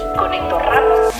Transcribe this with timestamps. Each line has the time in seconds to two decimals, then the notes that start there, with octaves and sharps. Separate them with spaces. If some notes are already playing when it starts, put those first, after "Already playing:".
Already playing: D3 B3 E4 E5 F#5
0.16 D5
0.40 E3 B3 E4 B4
0.52 B4
0.64 A4
0.76 A4
0.88 B4